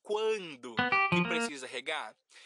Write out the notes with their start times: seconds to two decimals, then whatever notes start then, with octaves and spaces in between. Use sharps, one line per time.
0.79 B3
0.92 G4
1.12 F3
1.25 A#3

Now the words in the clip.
Quando que precisa regar?